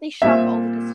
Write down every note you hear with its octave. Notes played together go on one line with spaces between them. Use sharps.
A#2 G3 C4 E5